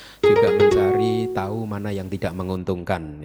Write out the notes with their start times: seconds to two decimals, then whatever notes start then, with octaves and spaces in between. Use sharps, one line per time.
0.23 G#4
0.36 A#4
0.47 G#4
0.60 G#4
0.71 F#4